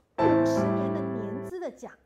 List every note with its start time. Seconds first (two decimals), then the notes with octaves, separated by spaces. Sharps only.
0.18 A2 E3 C4 E4 A5
0.56 A2 G3 E4